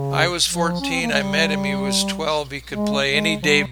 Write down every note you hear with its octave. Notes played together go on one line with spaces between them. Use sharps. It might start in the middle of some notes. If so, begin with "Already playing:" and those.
Already playing: C#3
F3
C#4
C4
A#3
G#3
G3
G#3
G#3
F3
G3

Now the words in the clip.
I was 14, I met him, he was 12, he could play any Dave